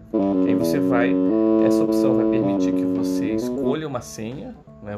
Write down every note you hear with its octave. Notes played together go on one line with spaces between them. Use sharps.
A2
G2
F#2
F#2
E2
F#2
A2
A2
G2
F#2
F#2
A2
B2
C#3
B2